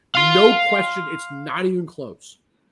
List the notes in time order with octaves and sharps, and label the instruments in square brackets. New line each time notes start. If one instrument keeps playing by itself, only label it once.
[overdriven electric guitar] F5 C6